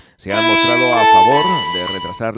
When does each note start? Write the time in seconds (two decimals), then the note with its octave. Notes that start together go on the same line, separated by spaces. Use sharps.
0.32 E4
0.96 A4
1.33 B5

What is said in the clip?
se han mostrado a favor de retrasar